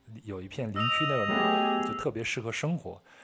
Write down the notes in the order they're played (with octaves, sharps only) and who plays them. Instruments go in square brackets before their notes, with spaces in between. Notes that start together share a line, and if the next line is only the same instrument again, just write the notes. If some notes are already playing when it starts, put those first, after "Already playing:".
[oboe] D#5 [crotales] E6 F7
[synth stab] F#3 A3 B3 [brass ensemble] G4 G#4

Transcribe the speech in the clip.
有一片林区那种就特别适合生活，